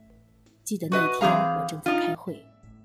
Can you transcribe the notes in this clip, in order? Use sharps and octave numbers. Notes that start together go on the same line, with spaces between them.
F#4 B4 D#5
E3 C4 G#4 F5 A#5
D#4 F4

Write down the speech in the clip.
记得那天我正在开会，